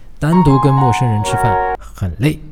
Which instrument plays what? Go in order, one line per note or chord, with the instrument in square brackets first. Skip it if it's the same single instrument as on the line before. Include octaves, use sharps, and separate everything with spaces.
[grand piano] A#5 C#6
G#5 C6
G#5 C6
F#5 A#5
[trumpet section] C#4 F#4 A#4 C#5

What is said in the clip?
单独跟陌生人吃饭很累。